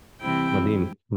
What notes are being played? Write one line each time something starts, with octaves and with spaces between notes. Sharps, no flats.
C3 E3 G3 C4 E4 G5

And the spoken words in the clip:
מדהים